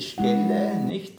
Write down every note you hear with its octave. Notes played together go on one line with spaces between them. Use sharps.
G#3 E4 F#5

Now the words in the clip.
Stelle, nicht?